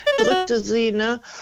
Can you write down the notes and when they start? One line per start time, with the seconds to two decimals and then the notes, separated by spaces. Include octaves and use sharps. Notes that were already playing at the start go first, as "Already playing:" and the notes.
0.07 D5
0.12 C#5
0.18 A4
0.24 D5
0.30 F#4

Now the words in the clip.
drückte sie, ne?